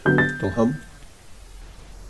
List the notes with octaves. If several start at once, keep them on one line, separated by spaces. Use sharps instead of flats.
D3 F#3 B3 G6
A6